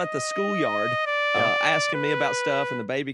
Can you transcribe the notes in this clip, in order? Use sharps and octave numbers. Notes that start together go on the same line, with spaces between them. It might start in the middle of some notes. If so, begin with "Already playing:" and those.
Already playing: D#5
D5
B4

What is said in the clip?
at the schoolyard uh, asking me about stuff and the baby